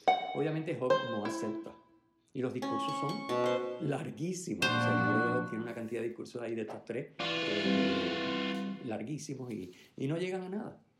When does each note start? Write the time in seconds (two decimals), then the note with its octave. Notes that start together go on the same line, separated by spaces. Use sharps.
0.08 F#5
0.90 C5
1.25 E4
2.62 C#4
2.88 C#6
3.09 C#6
3.29 B2
3.46 C5
4.62 A#2 F3 D4 F#4 C5
7.20 E3 F4 F#4 D5
7.64 G3 C4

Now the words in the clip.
Obviamente Job no acepta. Y los discursos son larguísimos. O sea, el libro de Job tiene una cantidad de discursos ahí de estos tres eh, larguísimos y, y no llegan a nada.